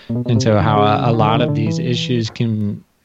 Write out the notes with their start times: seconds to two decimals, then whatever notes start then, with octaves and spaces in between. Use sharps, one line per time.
0.09 A#2
0.15 B2
0.26 B2
0.36 C3
0.46 D#3
0.60 D#3
0.68 D3
0.76 C#3
1.06 D3
1.13 D#3
1.20 D3
1.27 D#3
1.34 D3
1.41 D#3
1.48 D3
1.66 E3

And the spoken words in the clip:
and so how a, a lot of these issues can